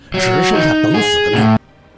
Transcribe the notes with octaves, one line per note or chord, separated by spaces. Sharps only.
F#3
D#4
G#4
A2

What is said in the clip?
只剩下等死的命。